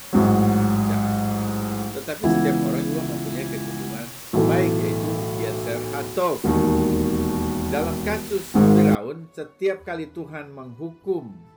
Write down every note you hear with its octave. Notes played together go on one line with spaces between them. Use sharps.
A1 G#2 F#3
C#2 C#3 E3 B3 E4
B1 A2 E3 A3
E1 D#2 D#3
G#1 G#2 D#3 G#3